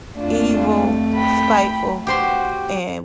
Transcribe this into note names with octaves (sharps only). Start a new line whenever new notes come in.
F2 A3 D4 F4
G5 B5
F#4 G4 C5 C6